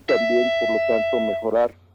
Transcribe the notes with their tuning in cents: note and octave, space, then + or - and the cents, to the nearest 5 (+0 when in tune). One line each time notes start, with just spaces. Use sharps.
E5 +10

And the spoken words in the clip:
también, por lo tanto, mejorar